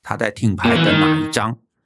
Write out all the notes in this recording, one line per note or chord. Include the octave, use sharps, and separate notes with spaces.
A#2
E3
D#3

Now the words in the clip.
他在听牌等哪一张，